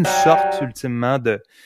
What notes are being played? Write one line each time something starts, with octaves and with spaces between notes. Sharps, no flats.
F#3 G3 D#4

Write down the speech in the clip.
une sorte ultimement de